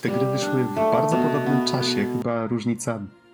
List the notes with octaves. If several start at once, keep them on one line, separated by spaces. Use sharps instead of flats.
G3
D4
A3
B2
B3
B3